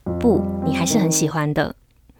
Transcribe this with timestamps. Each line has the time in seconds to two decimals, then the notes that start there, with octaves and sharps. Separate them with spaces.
0.06 F2
0.34 G3
0.62 C4
0.90 D#3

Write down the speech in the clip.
不，你还是很喜欢的。